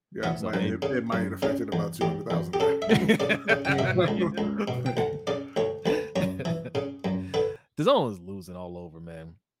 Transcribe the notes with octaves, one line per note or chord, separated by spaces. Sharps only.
E3 B3
F#2
C#3
F#2
C#3 C#4
E2
E2 G4
E2
G4
C#3 A4
E5
C#2 F#5
C#3 D5
C#3
G5
F#5
B2 E5
C#2
C#2
B2
G5
D2 F#5
C#3 D5
D2 C#5
D2 B4
F#2 C#5
E3
C#3
F#2
D3 B4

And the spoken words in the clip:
Yeah, so it, might, maybe... it, it might affect it about 200,000 there. DAZN is losing all over, man.